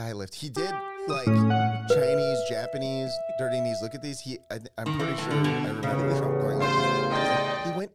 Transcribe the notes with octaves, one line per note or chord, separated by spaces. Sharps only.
G4
D#6
A2 C#4
F#5
B4 E5
D#3
E3
A2
D3
B2
A1 E2 C#3
F4 C5
D#3 C5 D5 D#5 G5